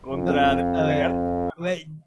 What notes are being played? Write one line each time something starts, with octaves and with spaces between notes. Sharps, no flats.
F2